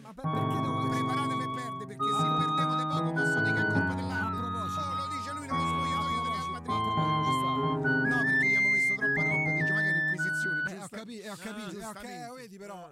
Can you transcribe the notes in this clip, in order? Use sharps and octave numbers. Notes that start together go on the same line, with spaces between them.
D#3 C#6
A2
C3
A2
A2
C3
C#3 D#6
D#3
D#3
D#3
D#3
E3
C#3 F#6
A2
G#2
F#2
F#6
E6
D#6
E2 C#6
A2 C6
D#3
C3
C#3
D#3
C#3
C3 F#6
G#6
A6
C7
C#3 G#6
D#3 C7
D#3 C#7
D#3 C7
D#3 A6
F#6